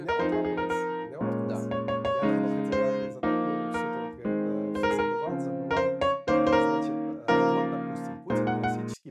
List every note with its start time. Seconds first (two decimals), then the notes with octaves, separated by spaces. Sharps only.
0.09 A#4
0.19 F3 C4 D#4 C5
0.32 G#4
0.45 G#4
0.57 A#4
0.70 A#4
1.21 A#2 G#3 C#4
1.71 C#5
1.88 C#5
2.05 C#5
2.22 C#3 G#3 D#4
2.72 C5
3.23 F3 A#3 D#4
3.74 A#4
4.25 D#3 G#3 C4
4.75 C5
4.83 A#4
4.91 G#4
4.99 A#4
5.26 C#3 F3 C4
5.71 A#4
5.77 C5
6.01 C#5
6.27 D#3 A#3 C#4 C5
6.47 C5
6.53 A#4
7.28 C#3 F3 A#3 D#4 A#4
8.30 A#2 G#3 D#4 C5
8.47 F#5
8.63 F#5